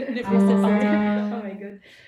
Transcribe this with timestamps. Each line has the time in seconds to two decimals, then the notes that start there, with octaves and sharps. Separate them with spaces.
0.25 G3
0.66 G#3